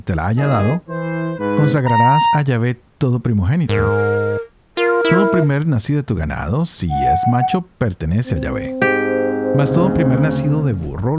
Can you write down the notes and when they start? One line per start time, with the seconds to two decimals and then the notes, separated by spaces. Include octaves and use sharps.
0.37 G1 D#2 G#4 D#5
0.88 E3 C5
1.38 G#2 B4
1.86 A#5
3.69 G#2 A#4
4.77 F4 A#4
5.05 E4
6.90 F#5
8.26 C4
8.82 G#2 G4
9.62 D2 C#3